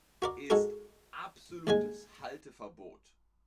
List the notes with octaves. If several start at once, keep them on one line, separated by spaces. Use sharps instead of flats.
F#4 A#4 D5
G#3 D#4 F#4 A4 A#4
D#2 G3 G#3 G#5